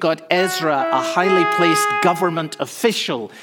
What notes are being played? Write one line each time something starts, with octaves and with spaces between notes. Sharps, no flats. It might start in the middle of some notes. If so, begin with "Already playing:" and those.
F#4
E4
G#4